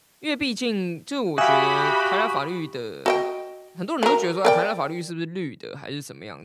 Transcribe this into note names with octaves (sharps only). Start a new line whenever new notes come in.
F#4 G4 E5 F5 G#5 B5 D#6
F#4 D#5 G5
F#3 A#4
A#4 D5 G5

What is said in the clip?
因为毕竟就是我觉得台大法律的很多人都觉得说，哎，台大法律是不是绿的还是怎么样？